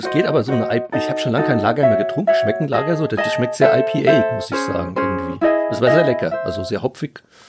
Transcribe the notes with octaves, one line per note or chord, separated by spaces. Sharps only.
F#4 C5 D#5
F#4 C5 D#5
D#4 F#4 A4 D#5
D#4 F#4 A4 D#5
F#4 C#5 E5
F#4 C#5 E5
G#4 D#5 A5
G#4 D#5 A5
A4 C5 E5
A4 C5 E5
C#4 G#4 C5
C#4 G#4 C5
E4 G#4 D#5 G#5
E4 G#4 D#5 G#5
C5 E5